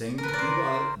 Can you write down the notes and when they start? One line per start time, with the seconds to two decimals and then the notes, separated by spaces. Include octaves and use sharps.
0.18 A#4
0.23 B4
0.28 A#4
0.33 D5
0.38 C5